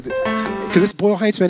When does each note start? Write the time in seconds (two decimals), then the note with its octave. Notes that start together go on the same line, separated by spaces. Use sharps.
0.10 C5
0.25 A3
0.46 G3
0.70 G#3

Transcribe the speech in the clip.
Because it's Boyle Heights, man.